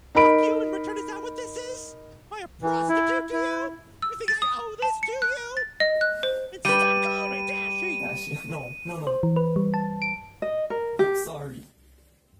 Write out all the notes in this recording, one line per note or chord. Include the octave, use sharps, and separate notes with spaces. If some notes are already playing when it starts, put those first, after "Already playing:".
D#4 A#4 B5 D7
E3
E4
E4
E6
A6
D#6
A5
C#7
F#6
A6
D#5
F#6
C5
G3 B4 D#7
C5
E3
B4
G3
A5
D7
D#5
A#4
G4